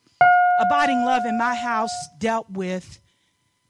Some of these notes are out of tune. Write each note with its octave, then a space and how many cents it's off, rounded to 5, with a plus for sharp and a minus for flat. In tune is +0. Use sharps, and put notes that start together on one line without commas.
F5 +45